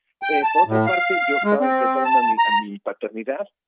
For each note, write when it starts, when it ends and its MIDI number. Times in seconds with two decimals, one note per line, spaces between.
0.23 0.41 79
0.43 0.63 81
0.67 0.86 45
0.86 1.42 77
1.44 1.54 56
1.60 2.04 60
2.05 2.31 81
2.38 2.59 82